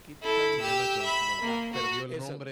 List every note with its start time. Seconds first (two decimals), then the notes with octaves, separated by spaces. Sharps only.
0.22 E4 A4
0.60 G4 E6
1.01 E5 B5
1.41 A#3
1.73 F#4